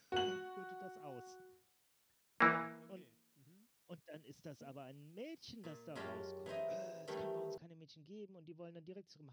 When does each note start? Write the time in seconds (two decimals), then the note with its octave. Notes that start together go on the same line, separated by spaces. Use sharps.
0.12 F#4 F#7
2.41 E3 A#3
5.64 A#2
5.95 F#2 G#3 C#4 F4 G4 A5
6.46 E3 D#4 C5 D#5
7.08 D#3 E3 G3 A3 D#4